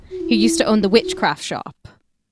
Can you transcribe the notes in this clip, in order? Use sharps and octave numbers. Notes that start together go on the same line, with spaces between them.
F#4
E4
F#4